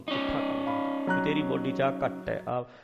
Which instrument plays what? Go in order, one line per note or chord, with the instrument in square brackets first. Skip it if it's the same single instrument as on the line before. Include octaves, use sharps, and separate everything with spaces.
[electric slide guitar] C#4 D#4
[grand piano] F5 B5
F#3 A#5 F#6